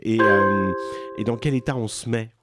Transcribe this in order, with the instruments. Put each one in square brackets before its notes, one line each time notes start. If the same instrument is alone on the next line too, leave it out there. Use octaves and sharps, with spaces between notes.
[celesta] E4 G4 C5 C6 G6 G#6